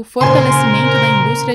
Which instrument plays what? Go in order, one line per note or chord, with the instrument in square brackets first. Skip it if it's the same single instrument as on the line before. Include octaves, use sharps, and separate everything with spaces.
[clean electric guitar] A#2 C#3 [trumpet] A#4 [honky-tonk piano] C5 G#5 C6